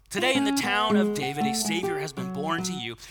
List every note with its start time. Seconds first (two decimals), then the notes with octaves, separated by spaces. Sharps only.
0.18 F4
0.35 C#4
0.63 B3
0.90 G#3
1.22 F#5
1.40 A3
1.65 G#3
1.83 G4
2.17 F#3
2.58 F#3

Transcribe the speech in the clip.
Today, in the town of David, a Savior has been born to you.